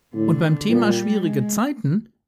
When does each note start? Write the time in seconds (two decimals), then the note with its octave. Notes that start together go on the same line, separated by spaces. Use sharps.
0.14 A2 D3
0.69 A#2 G3
1.24 G#3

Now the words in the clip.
Und beim Thema schwierige Zeiten,